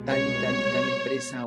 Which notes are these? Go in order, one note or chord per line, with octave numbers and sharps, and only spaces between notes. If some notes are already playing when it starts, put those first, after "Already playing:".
Already playing: C2 B2 G#3
C#5